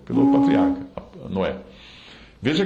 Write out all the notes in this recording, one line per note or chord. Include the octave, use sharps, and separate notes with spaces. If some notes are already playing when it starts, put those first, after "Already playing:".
B3
C#4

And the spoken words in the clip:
pelo patriarca, Noé. Veja